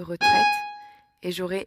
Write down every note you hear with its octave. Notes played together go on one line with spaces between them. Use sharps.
G#5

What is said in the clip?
retraite et j'aurais